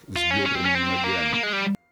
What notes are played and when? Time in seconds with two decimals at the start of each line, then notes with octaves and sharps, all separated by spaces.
0.16 F4
0.31 C#4
0.46 C#4
0.55 C4
0.66 C#4
0.75 C4
1.04 A#3
1.34 A#3
1.43 G#3
1.53 G3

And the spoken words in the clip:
с бедрами и ногами–